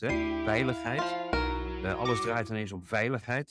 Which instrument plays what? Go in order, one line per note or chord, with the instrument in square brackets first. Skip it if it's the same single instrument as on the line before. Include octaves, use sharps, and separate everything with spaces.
[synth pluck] D2 C7 D#7 [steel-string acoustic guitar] E4 [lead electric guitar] G4
[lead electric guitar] F5
[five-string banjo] F3 F4
[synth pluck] B1 [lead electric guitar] F#3 [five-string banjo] A#4
[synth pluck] D6 A#6 C#7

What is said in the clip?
Hè? Veiligheid. Uh, alles draait ineens om veiligheid.